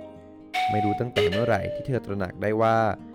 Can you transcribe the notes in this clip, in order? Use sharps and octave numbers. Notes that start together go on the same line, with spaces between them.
F#5
G#4
D5